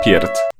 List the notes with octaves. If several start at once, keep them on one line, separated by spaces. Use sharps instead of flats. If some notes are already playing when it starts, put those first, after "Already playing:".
Already playing: C#5 E5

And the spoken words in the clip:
pierd.